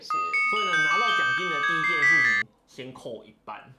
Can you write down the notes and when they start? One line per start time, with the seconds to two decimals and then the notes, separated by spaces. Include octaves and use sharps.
0.10 D#6
0.33 C#7
0.56 F#7
0.73 G6
0.91 D6
1.08 G7
1.38 G6
1.63 G#6
1.84 C7
2.02 B6
2.25 A6